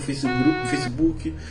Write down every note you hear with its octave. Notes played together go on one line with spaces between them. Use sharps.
F#4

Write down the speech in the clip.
Facebook,